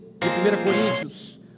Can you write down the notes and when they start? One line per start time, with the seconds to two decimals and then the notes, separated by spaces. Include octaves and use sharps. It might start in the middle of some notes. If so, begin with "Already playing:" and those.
0.22 F3 G#3 A#3 C4
0.68 B2 A3 F4 C#5 C6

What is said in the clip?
de 1 Coríntios